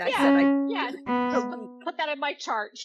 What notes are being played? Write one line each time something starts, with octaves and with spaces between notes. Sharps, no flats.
C#4
B3